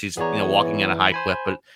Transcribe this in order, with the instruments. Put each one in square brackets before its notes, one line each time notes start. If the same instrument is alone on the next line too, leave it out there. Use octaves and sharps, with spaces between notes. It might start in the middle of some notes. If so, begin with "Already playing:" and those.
[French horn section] E3 [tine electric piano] B3 C#5 [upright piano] G#4 D5 A#5
[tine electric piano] C5 G#5 B5